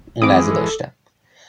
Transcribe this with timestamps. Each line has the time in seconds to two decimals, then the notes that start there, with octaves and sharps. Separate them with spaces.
0.22 E3 G#3 C4 D6 D#6
0.51 A4